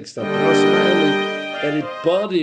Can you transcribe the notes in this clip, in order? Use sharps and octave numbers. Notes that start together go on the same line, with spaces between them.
D3 G3 A#3 D4 D#5 G5
D5 F5
C5 D#5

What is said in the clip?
que está próximo a ele, ele pode